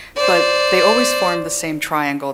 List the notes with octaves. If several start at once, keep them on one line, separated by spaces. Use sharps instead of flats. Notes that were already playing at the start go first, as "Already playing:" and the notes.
C5 D5